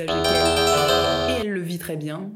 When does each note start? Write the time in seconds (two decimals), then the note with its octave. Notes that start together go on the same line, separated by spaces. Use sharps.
0.08 E2
0.24 E2 G5
0.35 G5
0.41 E2 A5
0.57 E2 G5
0.67 E5
0.72 D3
0.77 D5
0.88 E2 C5
1.05 E2